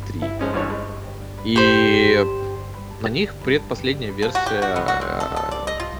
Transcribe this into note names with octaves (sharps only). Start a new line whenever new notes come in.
E4
F3 G#3 C#4 D#4
A1 G2 E3 C#5
G#3
G4 C5
F3
F#4
G4
F#4
B3
F#4
C4
A4
A4
D5
D#5
F4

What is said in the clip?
mm-hmm. 3. И на них предпоследняя версия а,